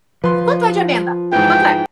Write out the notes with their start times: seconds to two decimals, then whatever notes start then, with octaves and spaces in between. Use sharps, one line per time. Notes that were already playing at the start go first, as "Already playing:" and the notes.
0.24 F3 B4 C6
1.32 G#2 E3 G5